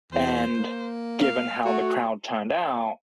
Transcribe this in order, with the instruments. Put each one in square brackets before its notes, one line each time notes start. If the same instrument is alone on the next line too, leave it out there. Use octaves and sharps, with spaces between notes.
[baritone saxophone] E2 [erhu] C5
[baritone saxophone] A#3
[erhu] F5
[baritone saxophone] A3 [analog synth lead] F#4 [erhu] C#5